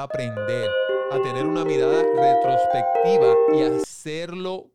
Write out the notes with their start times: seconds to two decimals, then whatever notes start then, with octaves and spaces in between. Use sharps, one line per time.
0.10 D#5
0.37 C5
0.63 C5
0.89 G4
1.14 G4
1.40 D#4
1.66 A#4
1.92 F4
2.18 F5
2.44 C5
2.70 G5
2.95 A#4
3.22 G4
3.48 D#4